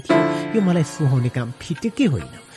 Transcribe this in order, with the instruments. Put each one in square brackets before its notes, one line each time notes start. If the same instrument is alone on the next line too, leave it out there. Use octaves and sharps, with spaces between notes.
[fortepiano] D3 F3 E4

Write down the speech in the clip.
थियो यो मलाई सुहाउने काम फिटेकै होइन।